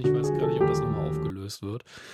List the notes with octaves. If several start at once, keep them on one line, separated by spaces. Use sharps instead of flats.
D3 F#4
G#4
F3
A4
D#2 G4
D#2